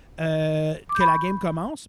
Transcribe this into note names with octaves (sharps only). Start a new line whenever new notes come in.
D6
G6
B5
C#6